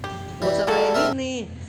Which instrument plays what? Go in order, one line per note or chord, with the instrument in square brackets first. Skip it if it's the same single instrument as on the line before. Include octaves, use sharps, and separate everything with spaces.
[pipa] G4
[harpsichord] E3 G3
[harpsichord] G3 G#3 [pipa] A#3 F#4 A4
[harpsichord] C4 A#4 E5